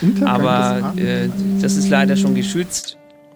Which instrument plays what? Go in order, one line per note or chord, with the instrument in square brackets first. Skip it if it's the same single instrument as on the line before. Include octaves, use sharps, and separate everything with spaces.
[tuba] G3
G3
F#3
G3